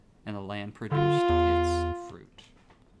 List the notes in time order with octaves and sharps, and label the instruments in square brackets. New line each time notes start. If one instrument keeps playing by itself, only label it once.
[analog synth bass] D3 [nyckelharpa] F4
[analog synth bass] E2